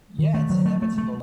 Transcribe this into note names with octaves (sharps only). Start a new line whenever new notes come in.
D#3
A3
F#3
A3
A3
A3